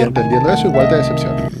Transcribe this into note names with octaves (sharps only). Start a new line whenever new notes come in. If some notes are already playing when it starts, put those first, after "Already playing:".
Already playing: C2 C3
D#3 G#5
A5
A3 F#5
E5
C2 D#5
D#3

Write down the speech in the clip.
entendiendo eso, igual te decepciona.